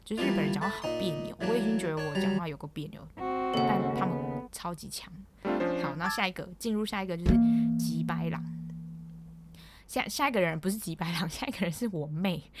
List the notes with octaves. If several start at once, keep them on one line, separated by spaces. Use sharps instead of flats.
E3 G3 A#3 B3 D4 F4
A3 A4 B4
A#2 D#4 C6
E3 F#3 A#3 D4
D4 C#5
F#3 G3 A#5
C4 F#4
D#2 C#3 A4 F#5
B3
G3 A3 C4 D4 F4
F3 C#4 D4 C5
A5 D6 E6 G#6 A6
E3 A#3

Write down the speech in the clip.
就是日本人讲话好别扭，我已经觉得我讲话有个别扭，但他们超级强。好，那下一个进入下一个就是吉白狼。下下一个人不是吉白狼， 下一个人是我妹。